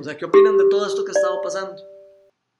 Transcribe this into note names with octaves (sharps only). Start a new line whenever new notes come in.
G4
D5